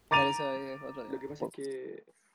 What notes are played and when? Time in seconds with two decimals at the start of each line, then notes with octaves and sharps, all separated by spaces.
0.11 A#5 D6 A6 D#7 F7